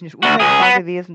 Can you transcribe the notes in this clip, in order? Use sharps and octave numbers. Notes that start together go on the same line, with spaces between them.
D2 F#4
C#2 G#4
B3